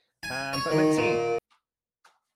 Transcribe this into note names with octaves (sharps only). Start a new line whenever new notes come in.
G#5
C#5
D#3
A#2